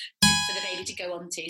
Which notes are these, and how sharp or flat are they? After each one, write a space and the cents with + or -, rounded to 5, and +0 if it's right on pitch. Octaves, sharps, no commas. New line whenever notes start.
G#5 +0 B5 +20